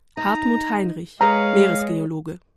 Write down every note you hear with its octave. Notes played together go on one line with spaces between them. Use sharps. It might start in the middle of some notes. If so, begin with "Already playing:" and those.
D#4 A#5
G#3 G#4 B4 C#5 F5 A#5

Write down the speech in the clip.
Hartmut Heinrich, Meeresgeologe.